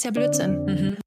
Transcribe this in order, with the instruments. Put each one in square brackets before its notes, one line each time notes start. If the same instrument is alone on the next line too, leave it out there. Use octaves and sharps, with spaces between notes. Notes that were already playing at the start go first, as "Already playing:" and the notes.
[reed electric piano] D3 D4 D5
C4
F2
D3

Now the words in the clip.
ist ja Blödsinn. Mhm.